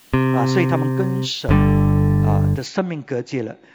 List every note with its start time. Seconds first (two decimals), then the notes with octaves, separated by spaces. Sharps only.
0.14 C3
1.49 G1 D3 G3